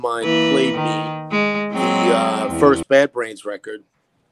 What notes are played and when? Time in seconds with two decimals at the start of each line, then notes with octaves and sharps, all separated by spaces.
0.22 E3 A#3 B4
0.75 D#3
1.31 G#3
1.72 F#3 G#3 C4
2.48 E2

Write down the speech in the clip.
mine played me the uh, first Bad Brains record,